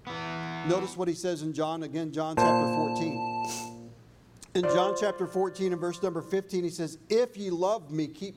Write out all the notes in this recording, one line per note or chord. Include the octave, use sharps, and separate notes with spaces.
E3 B3
A#2 C5 A5
F4 C5 D5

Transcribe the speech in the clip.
Notice what he says in John, again, John chapter 14. In John chapter 14 and verse number 15, he says, If ye love me, keep